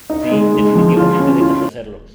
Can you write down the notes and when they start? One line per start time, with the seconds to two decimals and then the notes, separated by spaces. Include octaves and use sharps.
0.10 D#4
0.31 G#3
0.54 G#3
0.75 F3
0.97 F4
1.19 C#4
1.41 F4